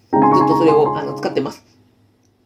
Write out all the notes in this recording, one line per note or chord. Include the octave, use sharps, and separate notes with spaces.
C#3 G#3 C4 D#4 G5 A#5
G#5 C6
A#5 C#6
G#5 C6
A#5 C#6
G#5 C6
G#5 C6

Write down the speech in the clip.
ずっとそれをあの使ってます。